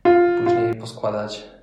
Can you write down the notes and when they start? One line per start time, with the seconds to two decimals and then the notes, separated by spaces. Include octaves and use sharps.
0.05 F4
0.46 F4